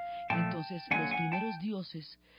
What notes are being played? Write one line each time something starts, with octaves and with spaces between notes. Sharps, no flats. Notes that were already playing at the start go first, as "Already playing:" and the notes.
Already playing: F5
A#2 F3 A3 G5 A5
G2 D3 F#3 A#3 F#5 G#5
F#5 G#5
G5 A5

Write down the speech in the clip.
Entonces, los primeros dioses